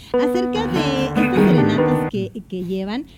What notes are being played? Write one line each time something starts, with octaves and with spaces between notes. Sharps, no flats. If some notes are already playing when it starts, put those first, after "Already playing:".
B3 B4
B3
D#2
D3
D3
B3
D#3 G#4
D4 G4
D#3 B4